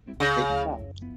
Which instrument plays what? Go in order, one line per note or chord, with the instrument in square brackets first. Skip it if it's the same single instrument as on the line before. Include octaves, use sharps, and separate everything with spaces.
[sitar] C#3